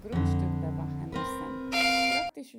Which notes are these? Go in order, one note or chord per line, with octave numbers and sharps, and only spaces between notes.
F2 D3
C4 A#4 B4
F5 D7